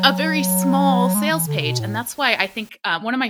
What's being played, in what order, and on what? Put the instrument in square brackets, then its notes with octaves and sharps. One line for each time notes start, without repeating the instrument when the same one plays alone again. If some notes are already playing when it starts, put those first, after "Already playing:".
Already playing: [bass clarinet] F#3
G#3
E3
D3
C#3
B2
A2